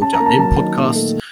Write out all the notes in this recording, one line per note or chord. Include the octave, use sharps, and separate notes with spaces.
C#4 A5
A#5
A#3
A5
F#3 A5
D#3
A#2
A3